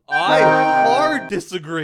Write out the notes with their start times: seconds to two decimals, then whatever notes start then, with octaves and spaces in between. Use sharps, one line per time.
0.11 G5
0.27 D#3 C4 D#4
0.41 G5
0.71 C3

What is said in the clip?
I hard disagree.